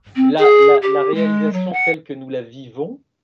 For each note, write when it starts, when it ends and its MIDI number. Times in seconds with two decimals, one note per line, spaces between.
0.15 0.29 60
0.37 0.75 68
0.82 1.12 67
1.14 1.51 56
1.52 1.70 54
1.72 1.89 78